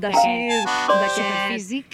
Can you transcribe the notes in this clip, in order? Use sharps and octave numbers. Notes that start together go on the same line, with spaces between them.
F5 G5 A#5
G#5 A5
B3 D4 F#4
G4 C5 D5 C6 D6